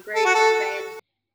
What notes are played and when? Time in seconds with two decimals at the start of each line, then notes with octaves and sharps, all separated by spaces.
0.15 A4
0.25 F#4
0.34 A4